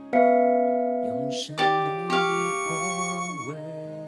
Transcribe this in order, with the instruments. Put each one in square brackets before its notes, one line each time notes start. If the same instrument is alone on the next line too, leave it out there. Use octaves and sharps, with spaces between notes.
[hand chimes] B3 B4 E5 F5 B6 C#7
[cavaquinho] G4 D5 D6
[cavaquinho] G4 F5 [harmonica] C#6